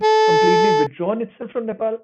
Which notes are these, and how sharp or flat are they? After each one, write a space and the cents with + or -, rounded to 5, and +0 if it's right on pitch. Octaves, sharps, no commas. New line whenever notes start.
A4 -15